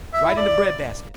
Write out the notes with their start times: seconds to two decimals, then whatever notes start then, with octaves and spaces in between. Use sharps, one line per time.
0.13 E5
0.25 E4
0.37 D5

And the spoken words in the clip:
right in the breadbasket.